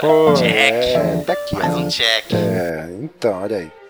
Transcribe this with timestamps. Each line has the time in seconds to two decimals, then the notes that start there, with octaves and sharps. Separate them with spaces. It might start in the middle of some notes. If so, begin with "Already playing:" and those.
0.09 E5
0.26 G2 D3 F3 A#3 F5
0.61 F5
0.95 E2 D3 F3 E5
1.29 D5
1.63 E2 D3 F3 A5
2.32 A2 F3 A3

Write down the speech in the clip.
Pô, check. é, tá aqui, Mais ó. um check. É, então, olha aí.